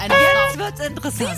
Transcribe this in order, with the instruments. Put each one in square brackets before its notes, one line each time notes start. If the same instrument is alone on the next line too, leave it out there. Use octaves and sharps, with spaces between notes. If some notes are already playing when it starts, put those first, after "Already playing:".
[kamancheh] C#5